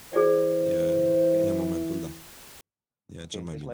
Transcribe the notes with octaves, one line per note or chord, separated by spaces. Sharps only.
E3 G#4 C5 D5